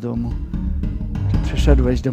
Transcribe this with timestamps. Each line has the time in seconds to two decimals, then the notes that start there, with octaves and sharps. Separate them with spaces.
0.16 F3
0.31 E4
0.54 F#3
0.67 D1
0.83 G#3
1.01 D#3
1.15 G1
1.34 D#2
1.58 A#1
1.71 D#3
1.84 D2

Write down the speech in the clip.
domu, że przyszedłeś do